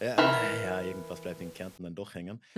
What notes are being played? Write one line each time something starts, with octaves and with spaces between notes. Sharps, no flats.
E3 A#4 B5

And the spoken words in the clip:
Ähm, naja, irgendwas bleibt in Kärnten dann doch hängen.